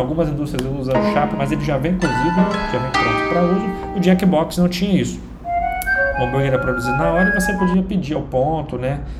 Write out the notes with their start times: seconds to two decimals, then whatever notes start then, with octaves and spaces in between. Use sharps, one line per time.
0.95 A2 G#3 A#5
2.02 A5 B5 F#6
2.37 G3 G#3
2.51 E5 G#5
2.94 D#4 G4
5.45 F5
5.61 F#5
5.86 G6
5.97 C#5
6.14 G#5
6.39 C#5
6.54 F6
6.84 G#5
7.01 D5
7.16 G#6
7.45 G#5
7.58 B5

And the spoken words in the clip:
Algumas indústrias usam chapa, mas ele já vem cozido, já vem pronto para uso. O Jackbox não tinha isso. O hambúrguer era produzido na hora e você podia pedir ao ponto, né?